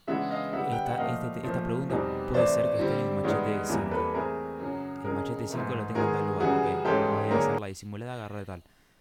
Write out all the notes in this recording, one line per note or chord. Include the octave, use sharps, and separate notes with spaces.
C#3 E3 G#3 B3 D4 E5 F#5
D#5 F5
D3 G3 B3 D4 E5 F#5
G5
F#5
A#2 F3 A3 D#5 F5
A#2 F3 A3
E2 B2 G3 C4 D#4
C3 E3 A3 C5 D5
D3 G3 C4
G2 E3 G#3 B3 D#4
E2 C3 E3 G3 A#3
A4 B4
C3 E3 A3 C4 G#4 A#4
F#2 C#3 F#3
F2 C#3 F#3 G#4 A#4
G#2 E3 A3
D#3 G#3 B3 G#4 A#4
F#2 C#3 E3 G3 F#4 G#4
G#2 E3 G#3 C#4 G4 A4
D3 F#3 A#3 D4 G#4 A#4